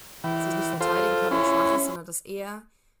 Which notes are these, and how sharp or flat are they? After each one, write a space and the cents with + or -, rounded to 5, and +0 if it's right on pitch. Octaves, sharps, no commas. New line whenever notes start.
E3 +0 G5 -25
F4 +0 A4 +0 C5 +0
C#4 +0 E4 +15 C6 -45